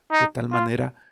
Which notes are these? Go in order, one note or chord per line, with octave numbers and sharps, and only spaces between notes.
D#4
F4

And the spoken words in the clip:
de tal manera